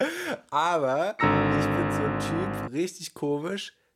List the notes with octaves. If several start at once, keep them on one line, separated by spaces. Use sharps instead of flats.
G#1 D3 A#5 E6 A#6 C#7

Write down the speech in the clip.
Aber ich bin so ein Typ, richtig komisch,